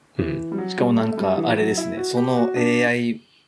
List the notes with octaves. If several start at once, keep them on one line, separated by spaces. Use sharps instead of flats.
E3
G3
F#3
G3
A3
A3
G3
E3
E3
F#3
E4
F#4
G4
F#4
D4